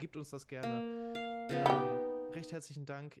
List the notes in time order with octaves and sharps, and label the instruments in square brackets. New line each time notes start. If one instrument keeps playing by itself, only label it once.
[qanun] A#3
F5
C#3 F3 B3
[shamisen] B3 G4 [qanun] D#4 G5